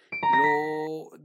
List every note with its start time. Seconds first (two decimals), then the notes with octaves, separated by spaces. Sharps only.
0.12 D7
0.23 A#5
0.33 A#6
0.43 B6